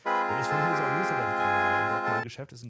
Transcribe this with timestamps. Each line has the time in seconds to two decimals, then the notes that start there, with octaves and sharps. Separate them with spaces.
0.05 G#3 C4 F4 G#4 B4 B5
0.29 A#4 A#5
0.50 A4 A5
0.72 G4 G5
1.39 G#4 G#5
2.06 A4 A5